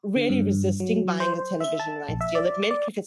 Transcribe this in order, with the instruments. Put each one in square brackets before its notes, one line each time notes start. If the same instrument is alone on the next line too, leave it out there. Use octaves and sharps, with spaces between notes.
[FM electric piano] D3
G2
F#3
C5
C5
E5
A5
A#1
E5
D5
D5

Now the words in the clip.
really resisting buying the television rights deal, it meant Cricket